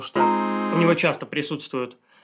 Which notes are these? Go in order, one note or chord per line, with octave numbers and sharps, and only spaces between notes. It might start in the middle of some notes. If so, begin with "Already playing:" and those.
G#3 C4 D#4 F4 A#5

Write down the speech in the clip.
что у него часто присутствуют